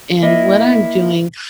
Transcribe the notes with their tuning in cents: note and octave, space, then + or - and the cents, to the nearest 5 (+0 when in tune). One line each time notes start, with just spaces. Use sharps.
A#3 +20 E4 +0 D#5 -5